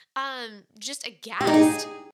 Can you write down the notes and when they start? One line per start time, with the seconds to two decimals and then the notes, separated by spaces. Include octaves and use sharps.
1.41 G4
1.47 D#4
1.54 G#4